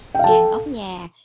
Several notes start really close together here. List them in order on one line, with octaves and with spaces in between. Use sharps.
G5 F5 A5 A4